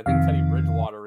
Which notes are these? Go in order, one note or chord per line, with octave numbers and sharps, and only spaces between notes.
F2 C3 D#3 F5